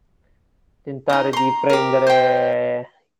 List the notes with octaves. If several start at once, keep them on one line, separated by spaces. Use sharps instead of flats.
D#4 D#5
A#5 C6
G4 A#4
C5 G5